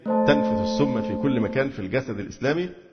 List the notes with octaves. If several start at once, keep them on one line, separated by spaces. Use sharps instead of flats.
A3 C5 A5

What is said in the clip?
تنفث السم في كل مكان في الجسد الإسلامي.